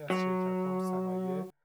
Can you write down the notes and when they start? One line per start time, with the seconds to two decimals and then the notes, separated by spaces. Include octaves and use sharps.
0.10 F#3